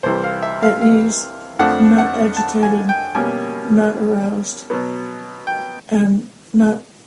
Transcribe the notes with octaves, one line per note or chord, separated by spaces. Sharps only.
C2 C3 E3 G3 C5
F5
E5
F5
F5
F2 D3 F3 A3 D4 F#5
F#5
A5
G#5
G5
B2 G3 A#3 C#4 G#5
B2 F#3 B3
G5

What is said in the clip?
at ease not agitated not aroused and not